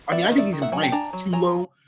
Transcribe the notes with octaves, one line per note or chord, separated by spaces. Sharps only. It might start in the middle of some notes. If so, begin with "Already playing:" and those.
B3 D5 E5
D#5 F5
D#3
D5 E5
D#3
E5 F#5
F#3 F#5 G#5
G5 A5
D4 G#5 A#5
F#3
F#3 G#5 A#5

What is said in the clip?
I mean, I think he's ranked too low,